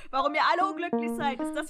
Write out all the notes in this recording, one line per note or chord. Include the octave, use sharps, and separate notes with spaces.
F5
C#6
D#4
A#3
D#4